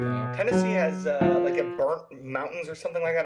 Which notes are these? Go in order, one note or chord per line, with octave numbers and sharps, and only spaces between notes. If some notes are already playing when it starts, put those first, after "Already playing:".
Already playing: B2
F#3
F3